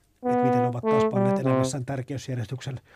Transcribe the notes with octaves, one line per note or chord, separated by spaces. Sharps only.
B3
A3
G3
C3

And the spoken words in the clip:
että miten ovat taas panneet elämässään tärkeysjärjestyksen